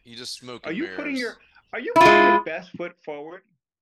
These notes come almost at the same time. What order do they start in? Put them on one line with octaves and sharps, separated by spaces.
E4 F4 G#3